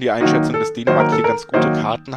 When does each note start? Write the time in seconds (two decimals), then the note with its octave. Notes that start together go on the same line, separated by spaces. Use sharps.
0.21 D#3 F#3 A#3 D#4 F#4
0.54 A4
0.87 D#3 F#3 A#3 D#4 C5
1.00 A#4
1.12 A4
1.24 A#4
1.54 D#3 F#3 A#3 D#4 C5